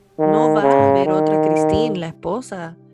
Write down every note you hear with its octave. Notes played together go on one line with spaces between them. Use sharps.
D#3
C#3
D#3